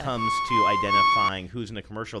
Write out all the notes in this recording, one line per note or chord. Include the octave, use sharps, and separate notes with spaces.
C#6
C6
C#6